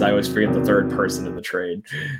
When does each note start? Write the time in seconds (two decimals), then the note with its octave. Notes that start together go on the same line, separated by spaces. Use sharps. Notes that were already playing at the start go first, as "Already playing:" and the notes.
Already playing: E2 C3 D#3 F#3
0.45 E2 C3 D#3 F#3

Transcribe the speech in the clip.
I always forget the third person in the trade.